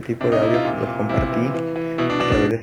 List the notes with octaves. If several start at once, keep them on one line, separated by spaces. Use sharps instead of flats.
C3 D4
D#4
C3 E4
F4
A#2
A#2
C3 E4
E3
E3
E3
B2 E4
D4
B2 D4
D4